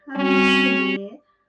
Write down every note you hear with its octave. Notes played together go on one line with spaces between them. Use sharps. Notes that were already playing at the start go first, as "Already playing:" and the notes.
G3 C4 C#4 F#4